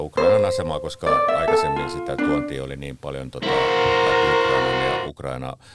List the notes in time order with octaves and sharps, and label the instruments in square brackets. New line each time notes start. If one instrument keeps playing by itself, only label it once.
[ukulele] C5
D5
E5
A4
F4
D4
[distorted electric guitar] E4 F#4 [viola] A#4 A#5 [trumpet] C5